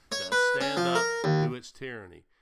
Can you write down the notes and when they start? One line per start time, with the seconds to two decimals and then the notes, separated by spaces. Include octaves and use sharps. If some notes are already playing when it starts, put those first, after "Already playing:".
0.12 C#5
0.32 B4
0.61 C#4
0.77 F3
0.95 A#4
1.24 D#2